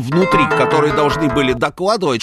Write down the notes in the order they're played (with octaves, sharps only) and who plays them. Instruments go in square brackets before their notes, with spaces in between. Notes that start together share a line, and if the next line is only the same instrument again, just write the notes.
[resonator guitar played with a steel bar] G#2
C5
D#3
E2 A4
C#3
G#3
E2
E2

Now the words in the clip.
внутри, которые должны были докладывать,